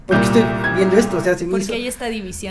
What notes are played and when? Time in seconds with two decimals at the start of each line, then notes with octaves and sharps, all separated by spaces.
0.11 C2 A#2 G3 G6
0.64 G#6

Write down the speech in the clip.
estoy viendo esto? O sea, se me Porque hay esta división.